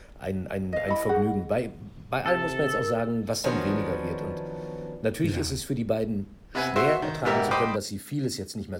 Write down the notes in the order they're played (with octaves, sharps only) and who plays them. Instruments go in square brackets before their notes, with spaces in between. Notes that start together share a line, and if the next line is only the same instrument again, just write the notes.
[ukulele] D#5 F5
E4 D#5 B5
[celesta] G#4 [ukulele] F#5
[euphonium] C3 [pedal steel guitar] A4
[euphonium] A#4
[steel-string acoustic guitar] D#3 F3 F#3 B3 C#4 D4
[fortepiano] C3 B3 B4 G#5
F#4 C5 E5
D#3
G#2 B2 B3 G4 A#4 E5
C5 D#5 G5 B5 D6